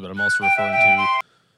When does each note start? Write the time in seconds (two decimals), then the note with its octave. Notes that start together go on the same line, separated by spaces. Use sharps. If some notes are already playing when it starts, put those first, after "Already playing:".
0.17 F#6
0.42 G5
0.57 E5
0.72 G5
0.98 C6